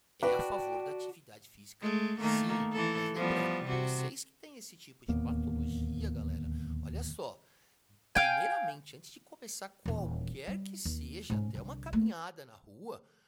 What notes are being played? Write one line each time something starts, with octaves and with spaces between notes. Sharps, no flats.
D4 F#4 B4 D5 G5
G#3 A3
D#3 A3 A#3
E3 A4
F3 G3 B3
C3 F#4
D1 D#2 A#3 B3
F5 G5 G#5
D#1 E2
G3
D#2
G#2 C#4
C2 D3
A3 A#3